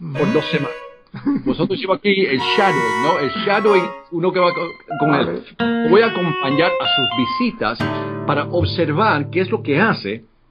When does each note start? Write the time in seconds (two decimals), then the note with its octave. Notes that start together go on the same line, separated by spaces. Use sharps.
0.15 D#4 B4 C#5
2.39 F#4 A#4 B5
3.08 E5
3.52 C#6
3.66 C#4 G#4 A#5
4.39 C6
4.90 F5
5.60 A#3
6.03 F#4
6.51 C5
6.85 F5
7.11 C6
7.80 A2 D3 G3 A3 D#4